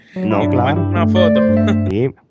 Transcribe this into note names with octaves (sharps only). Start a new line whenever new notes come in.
F#3
E4
D4
G2
E4
G2
G4
A3
D5
A3
C5
G2
E5